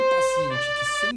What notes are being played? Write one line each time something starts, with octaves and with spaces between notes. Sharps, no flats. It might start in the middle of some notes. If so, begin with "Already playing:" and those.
Already playing: C5
D5